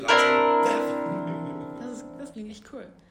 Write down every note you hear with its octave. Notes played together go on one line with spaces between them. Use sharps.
C4 D4 E4 A#4